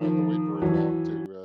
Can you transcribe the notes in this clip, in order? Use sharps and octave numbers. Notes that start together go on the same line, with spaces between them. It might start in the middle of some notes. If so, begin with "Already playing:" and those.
Already playing: D#3 F3
E3 F#3